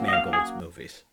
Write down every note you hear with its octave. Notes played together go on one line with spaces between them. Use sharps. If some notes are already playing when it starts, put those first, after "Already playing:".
Already playing: F#3 A#3 C#4
D#5
F5
G#4